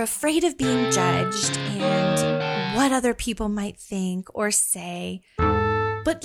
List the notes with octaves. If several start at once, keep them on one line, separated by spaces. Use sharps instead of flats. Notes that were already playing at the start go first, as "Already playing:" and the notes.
C3 A4
C#3 C5
D#3 A#3 D#4 C#5
F#5 A5
E2 G#2 A4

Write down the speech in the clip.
afraid of being judged and what other people might think or say. But